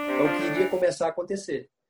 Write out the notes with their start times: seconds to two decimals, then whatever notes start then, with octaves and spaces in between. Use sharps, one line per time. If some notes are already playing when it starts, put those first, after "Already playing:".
Already playing: D4
0.08 C3
0.24 F3
0.39 A2
0.54 E3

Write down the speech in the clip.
É o que iria começar a acontecer,